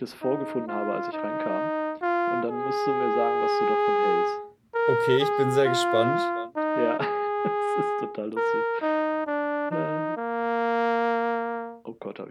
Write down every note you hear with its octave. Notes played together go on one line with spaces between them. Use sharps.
D#4
F4
D#4
F4
G#4
A#4
G#4
F4
D#4
G#4
A#4
D#4
D4
D#4
A#3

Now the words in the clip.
es vorgefunden habe, als ich reinkam. Und dann musst du mir sagen, was du davon hältst. Okay, ich bin sehr gespannt. Ja, es ist total lustig. Äh, oh Gott, habe